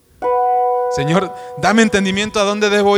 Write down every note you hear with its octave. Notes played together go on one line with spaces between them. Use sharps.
B4 F#5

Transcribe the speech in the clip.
Señor, dame entendimiento a dónde debo